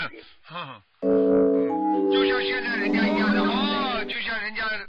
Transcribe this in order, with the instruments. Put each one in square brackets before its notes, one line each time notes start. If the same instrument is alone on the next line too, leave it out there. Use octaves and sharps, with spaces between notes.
[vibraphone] G3 C#4 A4 B4 C#5 E5
D#4 G#5
D4 G4 B4
[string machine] G3 G#3 B3 D4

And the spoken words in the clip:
哼，嗯，就像现在人家一样的哦，就像人家